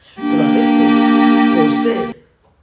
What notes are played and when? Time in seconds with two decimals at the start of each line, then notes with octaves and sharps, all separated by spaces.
0.21 A#3 D4 G4